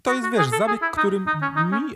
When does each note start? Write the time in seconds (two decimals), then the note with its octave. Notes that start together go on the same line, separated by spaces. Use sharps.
0.08 F#4
0.23 F#4
0.38 G#4
0.52 A4
0.67 G#4
0.82 E4
0.97 D#4
1.27 D#4
1.42 C#4
1.56 D#4
1.72 C#4